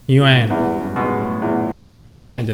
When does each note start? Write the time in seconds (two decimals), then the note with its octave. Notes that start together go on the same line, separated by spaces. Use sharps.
0.19 A#2
0.29 A2
0.40 G#2
0.50 E2 G2
0.76 G2
0.80 F#2
0.96 B2 G#3
1.11 A2
1.42 E2 A#2